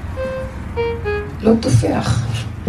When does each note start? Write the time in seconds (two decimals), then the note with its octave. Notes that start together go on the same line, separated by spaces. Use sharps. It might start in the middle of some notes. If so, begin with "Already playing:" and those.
0.17 C5
0.76 A#4
1.05 G#4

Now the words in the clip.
לא תופח.